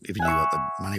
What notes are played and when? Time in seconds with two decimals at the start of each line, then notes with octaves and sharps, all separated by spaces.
0.19 G#5
0.22 F#5
0.25 E5
0.28 C#6